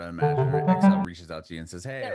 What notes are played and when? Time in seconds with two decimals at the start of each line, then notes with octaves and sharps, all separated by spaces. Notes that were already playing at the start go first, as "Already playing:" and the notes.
0.22 D3
0.37 C3
0.53 D3
0.67 F#3
0.83 G3